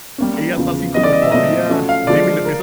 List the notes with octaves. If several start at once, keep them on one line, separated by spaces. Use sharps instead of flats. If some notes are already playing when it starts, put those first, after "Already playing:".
G3 A#3 C#4
E2 C#3 F3
C#3 E3 G3 B3 D#5
D5
D#5
E5
A#2 F#3 A3 C4 D#5
F3 A3 C#4 F#4 A4
F5
D3 F3 G#3 D5
A#4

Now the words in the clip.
ella está así como todavía, Jamie le empieza